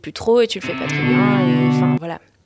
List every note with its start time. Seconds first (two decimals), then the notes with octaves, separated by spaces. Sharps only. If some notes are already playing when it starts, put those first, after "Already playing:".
0.64 C3
0.86 D3
1.02 B2